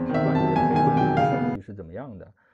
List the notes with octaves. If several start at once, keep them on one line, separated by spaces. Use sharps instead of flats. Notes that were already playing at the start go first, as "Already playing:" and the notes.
Already playing: E2 C4
D#3 E5
C3
A5
F#3
E2 G#5
D#3
G#5
C3
G5
F#3
C#3 F5
B3